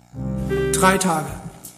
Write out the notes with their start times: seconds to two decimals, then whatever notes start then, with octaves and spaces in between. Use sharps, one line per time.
0.15 C2 C3 D#3 G3 C4
0.50 G4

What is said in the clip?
Drei Tage.